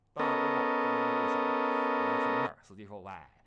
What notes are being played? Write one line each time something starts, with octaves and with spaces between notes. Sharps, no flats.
B3 C#4 A4 A#4 D#5